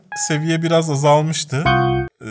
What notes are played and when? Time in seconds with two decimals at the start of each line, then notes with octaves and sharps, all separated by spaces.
0.12 G#5
1.65 C2 F4 F#5 C#6 D#6 G6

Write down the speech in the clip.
seviye biraz azalmıştı. Ee,